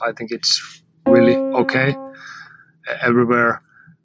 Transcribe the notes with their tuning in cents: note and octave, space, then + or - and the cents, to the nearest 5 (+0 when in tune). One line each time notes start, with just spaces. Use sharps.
C4 +45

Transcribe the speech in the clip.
I think it's really okay everywhere.